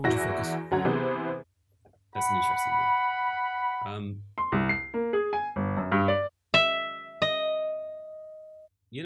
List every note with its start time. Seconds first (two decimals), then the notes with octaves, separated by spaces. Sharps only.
0.04 E2 E3 E4 F#4 A#6
0.71 D2 F#3 C#4 F#5 A#5 G#6
0.85 C3 E3 B3 G#4 B4 C5
2.15 F#5 B5
4.38 C6
4.52 C2
4.69 C7
4.94 A#3
5.13 G#4
5.33 G#5
5.56 G1
5.77 F#2
5.92 G2
6.08 D5
6.54 E5
7.22 D#5